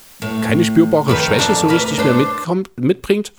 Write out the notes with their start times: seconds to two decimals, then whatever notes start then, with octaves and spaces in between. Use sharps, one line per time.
0.22 A2
1.08 F2 D#3 B4
1.39 F2 D4
1.68 D2 A#4 B4
1.98 D4 B4 C5